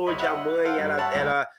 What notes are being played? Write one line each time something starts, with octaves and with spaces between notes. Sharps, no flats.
C2 C#5 D#5 B5
D#5 E5 F#5 B5
A4 C5 F5 F#5
G2
C#5 E5 F#5 A5 B5
C#2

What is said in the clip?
onde a mãe era, era